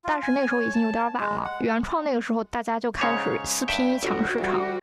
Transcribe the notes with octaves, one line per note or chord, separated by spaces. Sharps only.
F4
G#5
C#5
A5
G#3
F#5
G#2 C#3 C#5
G2 E5 G5
G1 F#4
D2 G3 F#4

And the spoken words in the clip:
但是那时候已经有点晚了。原创那个时候大家就开始撕拼一抢市场。